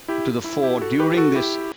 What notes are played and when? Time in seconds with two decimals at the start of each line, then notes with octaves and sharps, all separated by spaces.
0.08 E4 G4
0.44 E4
0.62 E4 G4
0.81 F#4 A4
1.00 G4 B4
1.17 F#4 A4
1.35 E4 G4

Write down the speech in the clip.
to the fore during this